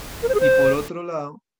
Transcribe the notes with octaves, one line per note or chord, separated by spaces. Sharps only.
A#4
C5
G#4
C5